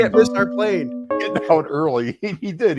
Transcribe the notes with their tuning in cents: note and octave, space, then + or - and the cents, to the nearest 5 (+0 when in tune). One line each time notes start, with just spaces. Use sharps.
B3 +0 D5 +0
D#4 +0 G#4 +15 C#5 -20